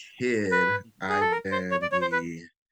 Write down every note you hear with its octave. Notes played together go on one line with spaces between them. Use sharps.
B4
G#4
A4
A#4
C5
C#5
D5
C#5
C5
B4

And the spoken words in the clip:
kid, I've been the